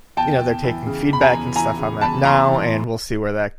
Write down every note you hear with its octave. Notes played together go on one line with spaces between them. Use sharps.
E2 G5 A5
E2
E3
C#3
E2 B5
G#5 A#5
E2
E3 G#5 A#5
C#3
E2 A5 B5
E2 A#5 C6
E3